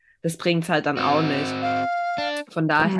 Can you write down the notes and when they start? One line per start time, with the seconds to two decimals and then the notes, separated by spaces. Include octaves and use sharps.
0.97 C4 F#4
1.62 F5
2.18 D4